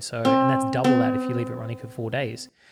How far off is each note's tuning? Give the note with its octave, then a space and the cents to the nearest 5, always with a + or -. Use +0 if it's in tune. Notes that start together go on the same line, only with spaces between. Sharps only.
C4 +30
C4 -40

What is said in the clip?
So, and that's double that if you leave it running for four days.